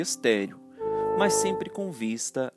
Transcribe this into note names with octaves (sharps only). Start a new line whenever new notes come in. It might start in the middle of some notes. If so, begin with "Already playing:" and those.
G#1 A4